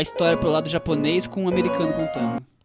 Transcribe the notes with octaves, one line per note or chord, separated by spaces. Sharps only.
A#4
B4
A#2 G#3 B3 C#5
A#2 G#3 B3
A#2 F3 A#3 C#4 B4
C#5
D#5
F5
A#2 F3 A#3 C#4 F#5